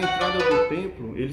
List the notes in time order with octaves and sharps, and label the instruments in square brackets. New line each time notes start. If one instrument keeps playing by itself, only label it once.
[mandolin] F#4 F#5
D4 D5
B3 B4
A4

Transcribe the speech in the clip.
entrada do templo, ele